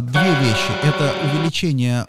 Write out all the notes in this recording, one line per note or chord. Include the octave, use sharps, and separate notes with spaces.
F#3 G3 C#5 F5 F#5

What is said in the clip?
две вещи. Это увеличение,